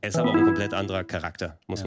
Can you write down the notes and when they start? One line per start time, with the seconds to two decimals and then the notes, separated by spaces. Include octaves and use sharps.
0.14 E3
0.24 B3
0.34 E4